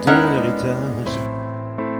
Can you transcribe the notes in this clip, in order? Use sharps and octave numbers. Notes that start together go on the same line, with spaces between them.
G#3 C#4 D#4 E4 A#4 F#5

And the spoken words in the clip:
ton héritage.